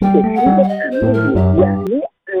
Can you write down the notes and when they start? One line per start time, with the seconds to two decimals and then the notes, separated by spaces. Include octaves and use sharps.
0.01 G3 G5
0.24 A3
0.35 F#5
0.46 G3
0.63 F#5
0.68 D#5
0.92 C5
1.02 A2
1.14 A#4
1.35 F#2 G4
1.57 G2